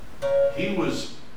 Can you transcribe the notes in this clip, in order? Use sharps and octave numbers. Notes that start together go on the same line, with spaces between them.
C#3 A#4 C#5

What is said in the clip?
He was